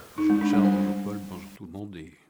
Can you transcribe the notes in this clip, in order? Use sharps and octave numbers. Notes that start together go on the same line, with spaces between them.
D#4
G#3
D4
G3
C5